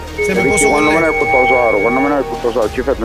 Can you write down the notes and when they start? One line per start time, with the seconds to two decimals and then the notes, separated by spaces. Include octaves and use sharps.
0.18 G#4 C#7
0.36 A#4 G5 C#7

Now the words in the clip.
Sempre perché posso quando me ne hai solo, quando me ne hai solo ci fanno